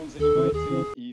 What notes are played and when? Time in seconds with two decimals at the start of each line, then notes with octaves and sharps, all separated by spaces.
0.19 D#2 A4
0.35 C#3 E3 C4
0.52 D#2 G#4
0.69 C#3 E3 C4